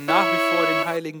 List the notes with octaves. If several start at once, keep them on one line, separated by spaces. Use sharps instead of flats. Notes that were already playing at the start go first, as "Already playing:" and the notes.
E4 C#5